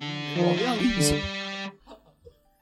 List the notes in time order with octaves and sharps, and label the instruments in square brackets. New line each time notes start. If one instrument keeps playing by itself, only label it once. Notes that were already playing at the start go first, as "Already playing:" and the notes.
Already playing: [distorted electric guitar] D3
[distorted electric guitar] D#3 [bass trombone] F3
[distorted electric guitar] F3
G3
[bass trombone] D3